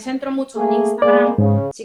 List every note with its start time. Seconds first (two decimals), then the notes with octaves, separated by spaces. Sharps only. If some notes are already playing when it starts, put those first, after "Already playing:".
0.56 A3 A#3 G#4
1.02 G#3 A#3 G#4 D5
1.38 G#2 C#3